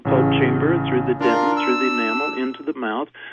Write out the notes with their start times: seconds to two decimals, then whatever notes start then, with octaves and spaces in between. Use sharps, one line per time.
0.05 A1 C#3
1.21 D4 F4 A#4
1.57 E6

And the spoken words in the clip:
pulp chamber through the dentin, through the enamel, into the mouth.